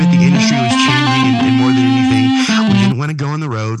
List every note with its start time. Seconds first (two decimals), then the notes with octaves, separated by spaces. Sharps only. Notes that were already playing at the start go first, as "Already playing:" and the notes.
Already playing: F3
0.35 A3
0.53 A#3
0.70 C4
0.88 D4
1.07 C4
1.24 C4
1.33 A#3
1.41 C4
2.49 A3
2.67 G3